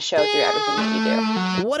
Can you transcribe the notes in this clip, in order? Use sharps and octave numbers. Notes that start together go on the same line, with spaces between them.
G#4
A3
F#3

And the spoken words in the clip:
show through everything that you do what